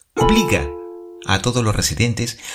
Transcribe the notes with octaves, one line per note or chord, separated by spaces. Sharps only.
F4 A4 G#5 B5